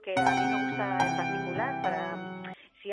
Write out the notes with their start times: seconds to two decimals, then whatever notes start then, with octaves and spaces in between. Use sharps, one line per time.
0.16 C3 F#5
0.26 G5
0.37 F#5
0.44 C3
0.72 C3
1.00 E3 G5
1.29 G3
1.56 E3
1.84 F#3 F#5
2.12 F#3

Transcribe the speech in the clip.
que a mí me gusta en particular para si